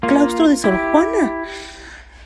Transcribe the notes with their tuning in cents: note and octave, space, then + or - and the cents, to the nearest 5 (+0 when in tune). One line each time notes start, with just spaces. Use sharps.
A#3 +10 F4 +0
E4 +0 G4 +0